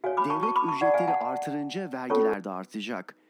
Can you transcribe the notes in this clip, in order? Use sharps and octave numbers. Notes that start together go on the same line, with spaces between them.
F#4 C#5 F5 G#5
B5 D6
A5 C#6
A5 C#6
B5 D6
A5 C#6
D5 F#5
F5 G#5
F#5 A5
C#4 F4 A4 C#5 A5 C#6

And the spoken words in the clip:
Devlet ücretleri artırınca vergiler de artacak.